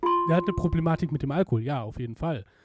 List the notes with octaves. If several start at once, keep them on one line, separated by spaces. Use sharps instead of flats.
F4 C6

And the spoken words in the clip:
er hat eine Problematik mit dem Alkohol, ja, auf jeden Fall.